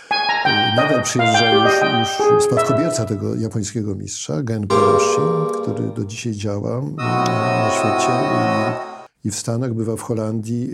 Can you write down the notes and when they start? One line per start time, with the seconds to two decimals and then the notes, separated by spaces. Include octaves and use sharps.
0.11 G#5
0.29 A#5
0.45 G5
0.78 D#5
1.19 F5
1.34 G5
1.52 G4
1.65 D#5
1.82 G5
2.20 G#4
2.57 E5
4.70 G2 G3 A#3 G4 G#4 A#4 C6 D6
6.99 A2 C3 F#4 D#5 D#6 E6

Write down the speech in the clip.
Y, nadal przyjeżdża już, już spadkobierca tego japońskiego mistrza, Gen Poroshi, który do dzisiaj działa mm, na świecie i, i w Stanach, bywa w Holandii.